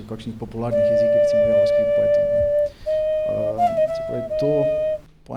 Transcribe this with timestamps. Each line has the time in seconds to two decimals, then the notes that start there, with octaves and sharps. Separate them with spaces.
0.71 D5
2.85 D#5
3.57 F5
3.67 E5
3.77 D#5
3.87 E5
4.29 D#5